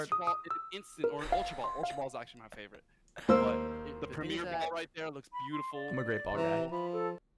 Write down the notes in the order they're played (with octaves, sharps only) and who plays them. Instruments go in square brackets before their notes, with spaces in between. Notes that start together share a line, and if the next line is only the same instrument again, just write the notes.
[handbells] D#6
D#6
E6
A#4
F5
C6
F5
[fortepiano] D#2 A#3 C5 E6
[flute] B5
C6
D5
[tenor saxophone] E3 [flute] A#5
[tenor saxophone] F3 [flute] B5
[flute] A4